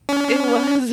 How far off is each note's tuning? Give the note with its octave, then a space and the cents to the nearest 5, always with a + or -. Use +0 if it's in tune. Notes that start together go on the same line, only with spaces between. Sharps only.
C#4 +40